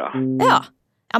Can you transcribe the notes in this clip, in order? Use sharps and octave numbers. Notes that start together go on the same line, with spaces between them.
C3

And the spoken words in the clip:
da. Ja. ja,